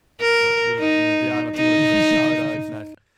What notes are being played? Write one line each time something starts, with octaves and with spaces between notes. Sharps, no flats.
A#4
D#4
D#4